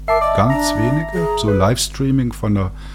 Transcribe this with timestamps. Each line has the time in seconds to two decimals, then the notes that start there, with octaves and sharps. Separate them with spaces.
0.08 A#4 E5 A5 D6 C7
0.21 D5 D#5
0.50 D4 A#5
1.14 G#4
1.48 B4